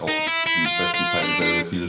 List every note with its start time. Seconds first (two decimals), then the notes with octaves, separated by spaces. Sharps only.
0.08 D#4
0.27 E4
0.46 E4
0.66 F4
0.94 F4
1.22 D4
1.42 D4